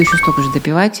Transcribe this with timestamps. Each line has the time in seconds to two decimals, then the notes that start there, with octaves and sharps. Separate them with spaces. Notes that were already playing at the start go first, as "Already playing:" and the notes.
0.02 C#7
0.07 D6
0.12 G6
0.18 C#7
0.23 C#6